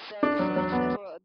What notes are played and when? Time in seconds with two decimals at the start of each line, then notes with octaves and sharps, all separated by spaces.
0.23 D4
0.39 F#3
0.56 F#3
0.72 B3